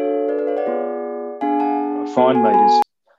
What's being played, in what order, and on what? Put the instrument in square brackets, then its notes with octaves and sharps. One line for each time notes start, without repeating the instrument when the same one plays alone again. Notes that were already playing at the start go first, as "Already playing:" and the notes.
Already playing: [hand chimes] D4 F#4 A4 C#5 F5
B4 D5
B4 D5
C#5 F5
D5 F#5
B3 F4 G#4
B3 D4 G#4 F5 G#5
F#5 A5
B3 F#4 A4
G#5
A5
G#5 B5